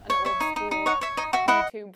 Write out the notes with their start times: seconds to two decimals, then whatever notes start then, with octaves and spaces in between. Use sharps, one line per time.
0.10 C#5
0.25 C#5 E5
0.40 D#4
0.56 D#4
0.71 D#4
0.86 C#5 D#5 F#5
1.01 C#5 E5
1.17 D#4 D#5
1.33 F#4 E5
1.48 E4 D#5 F#5